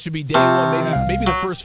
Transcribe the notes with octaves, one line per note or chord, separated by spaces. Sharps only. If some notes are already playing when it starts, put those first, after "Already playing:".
C3 A5 C#6 F6
C2 F5
F#3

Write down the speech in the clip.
should be day one. Maybe Yeah. maybe the first